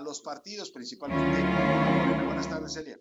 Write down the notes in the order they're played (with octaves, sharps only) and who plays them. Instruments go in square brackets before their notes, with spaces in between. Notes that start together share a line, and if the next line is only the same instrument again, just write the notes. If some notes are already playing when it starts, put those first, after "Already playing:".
[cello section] D2 D#3 F#3 C#4 E4 F4